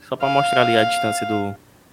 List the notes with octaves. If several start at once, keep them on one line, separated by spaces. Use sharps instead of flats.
F5